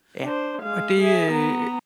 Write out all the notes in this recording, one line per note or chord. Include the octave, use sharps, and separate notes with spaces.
D4 C5
G#3 F5
G#4 E5
B3 A#5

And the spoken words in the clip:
Ja, og det, øh,